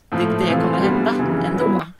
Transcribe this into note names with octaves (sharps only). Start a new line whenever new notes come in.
A2 F3 A3
C3 E3 A3 C4 F4
G3 B3 D4
F#2 C#3 E3
F#3 B3 E4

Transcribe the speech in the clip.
det, det kommer hända mm. ändå. Mm.